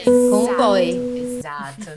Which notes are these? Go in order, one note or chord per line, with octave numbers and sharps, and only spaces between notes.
B3 B4